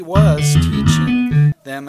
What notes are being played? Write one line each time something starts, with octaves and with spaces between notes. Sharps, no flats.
D#2
D3
E2
C#2
D#2
B3
D3